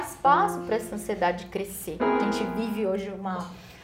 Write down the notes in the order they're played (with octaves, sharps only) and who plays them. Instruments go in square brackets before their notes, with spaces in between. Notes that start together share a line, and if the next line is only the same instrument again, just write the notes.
[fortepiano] F3
B3 C4 E4 G#4 A#4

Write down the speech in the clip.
espaço para essa ansiedade crescer. A gente vive hoje uma,